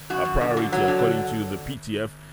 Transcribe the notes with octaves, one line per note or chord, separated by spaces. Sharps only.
F#2 F#4
F#2
D3
D3
F#3
D3